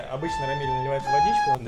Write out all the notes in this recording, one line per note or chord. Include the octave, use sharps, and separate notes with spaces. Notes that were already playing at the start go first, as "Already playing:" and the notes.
A5
G#5